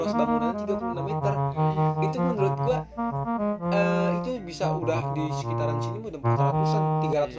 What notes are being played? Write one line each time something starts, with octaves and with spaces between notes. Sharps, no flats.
G#3
A#3
A#3
A#3
G#3
G#3
A#3
C#3
D#3
C#3
C#3
D#3
D#3
D#3
F3
C#3
C#3
D#3
A#3
C#3
A#3
G#3
F3
D#3
A#2
A#2
C#3
C#3
C#3
A#2
A#2
C#3
D#3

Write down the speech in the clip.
luas bangunannya 36 meter. oh iya itu menurut gua eh itu bisa udah di sekitaran sini udah 400-an, 300 Iya.